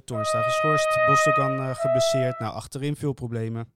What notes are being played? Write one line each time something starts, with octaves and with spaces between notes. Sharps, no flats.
D#5
E5